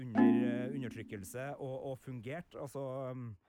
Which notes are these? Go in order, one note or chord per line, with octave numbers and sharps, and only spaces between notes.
A3 B3 C#4 F4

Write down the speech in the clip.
under øh, undertrykkelse, og, og fungert. Altså,